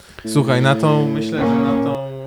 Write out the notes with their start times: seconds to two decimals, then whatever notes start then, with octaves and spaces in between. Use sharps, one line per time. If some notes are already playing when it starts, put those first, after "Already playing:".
0.25 A2
1.38 A#2 A#3 C#4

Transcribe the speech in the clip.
Słuchaj, na tą, myślę, że na tą